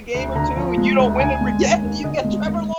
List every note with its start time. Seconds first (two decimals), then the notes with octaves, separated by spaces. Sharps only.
0.14 D2
0.35 D3 A#5
0.56 F3
0.78 G#3
0.99 D2
1.19 D3 G#5
1.41 G#3
1.62 D#2
1.83 D#2
2.04 D3 D#5
2.25 G#3
2.46 D#2